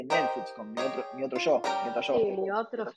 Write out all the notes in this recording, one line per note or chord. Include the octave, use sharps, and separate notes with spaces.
G4 A#4 C5 D#5 G5
G4 G#4 C#5 D#5
F4
G3 C#4 G4 A#4 A#5